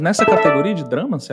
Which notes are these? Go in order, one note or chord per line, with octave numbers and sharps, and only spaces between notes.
E5
A4
E5
D5